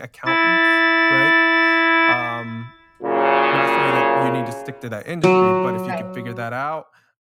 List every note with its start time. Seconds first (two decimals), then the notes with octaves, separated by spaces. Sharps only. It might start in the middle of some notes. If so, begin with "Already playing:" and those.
0.26 E4 A6
3.03 F#2 A#2 C#3
5.24 F#3